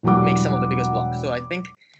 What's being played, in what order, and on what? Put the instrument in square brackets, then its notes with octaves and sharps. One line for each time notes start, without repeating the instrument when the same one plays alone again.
[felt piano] E1 E3 F#3 G3 F#5 D6